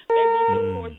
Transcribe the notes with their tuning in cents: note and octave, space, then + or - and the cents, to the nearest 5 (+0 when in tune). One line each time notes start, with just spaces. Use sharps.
A#4 -25